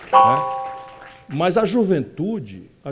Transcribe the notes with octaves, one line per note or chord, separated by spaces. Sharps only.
C5 G5 A#5 B5 C#6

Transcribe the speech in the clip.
Né? Mas a juventude, a